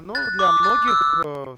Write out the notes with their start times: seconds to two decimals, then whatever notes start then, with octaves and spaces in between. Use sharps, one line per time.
0.15 F#6 A6
0.39 D6
0.63 F#6 A6
0.88 E6